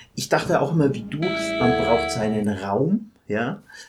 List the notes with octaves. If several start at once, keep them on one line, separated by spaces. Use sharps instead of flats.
C#3 G3 G#3
A1 G3 G#3
E4
D2 F3 A#3 A4 F#5 G#6
A#2